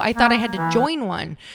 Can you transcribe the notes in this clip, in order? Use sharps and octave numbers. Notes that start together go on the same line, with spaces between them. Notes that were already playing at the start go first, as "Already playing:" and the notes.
A#3
E3